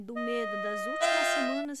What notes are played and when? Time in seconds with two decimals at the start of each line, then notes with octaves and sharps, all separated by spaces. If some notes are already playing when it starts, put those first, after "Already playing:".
0.16 D#5
1.01 F4 E5 F5 G5